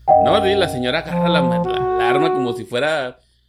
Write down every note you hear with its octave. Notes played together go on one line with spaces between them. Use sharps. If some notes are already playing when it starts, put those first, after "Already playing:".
F#2 D#5 F#5 G5
F3
F#4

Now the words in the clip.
No, sí, la señora agarra la, la, arma como si fuera...